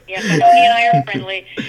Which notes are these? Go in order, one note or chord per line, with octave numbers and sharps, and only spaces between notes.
F5